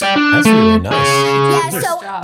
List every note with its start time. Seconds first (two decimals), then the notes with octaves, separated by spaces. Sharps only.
0.02 D5 G5
0.16 D4
0.45 A3
0.91 G#4 C#5